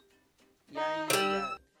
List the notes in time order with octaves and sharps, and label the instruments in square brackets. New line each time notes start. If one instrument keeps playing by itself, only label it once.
[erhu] D#4
[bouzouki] F3 G3 [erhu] E6